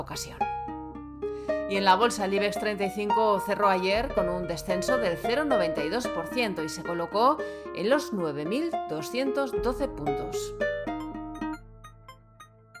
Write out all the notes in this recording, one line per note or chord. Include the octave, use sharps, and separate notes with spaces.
A#4
A#4 G#5
D#4
D4
G#4
D4 D#5
B4
D4 D5
D5
D4
D#5
D4 F5
B4 F#5
A#4 A#5
A#4
A#4 A#5
A#4
D5
A#4 D#5
A#4
F4 D#5
D5
A#4
D5
A#4 F5
D#4 D#5
D#4 B4
D#4 D5
D#4
A#4
A#4
D#4
G#4 D5
F4
F4
F4
F4 D5
F4 F5
F4
G#4
G#4
D#4
G#4 F#5
G#4
B4 D5
D#4 F5
D#4
D#4